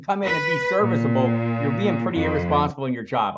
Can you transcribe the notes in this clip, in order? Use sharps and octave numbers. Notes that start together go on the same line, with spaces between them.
B4
A#2
F2